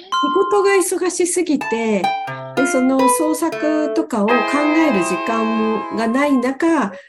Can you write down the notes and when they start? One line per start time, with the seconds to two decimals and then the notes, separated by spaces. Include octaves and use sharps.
0.12 C6 F6
1.61 A5
2.04 G5
2.27 C3
2.57 F4
2.99 B4
3.52 A3
4.29 E4 G#4 C5 D#5 G5 G#5